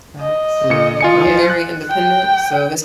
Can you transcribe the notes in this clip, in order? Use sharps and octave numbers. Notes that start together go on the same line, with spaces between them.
D#5
A#2 C#7
F4 G#5 C#7
F#6
G5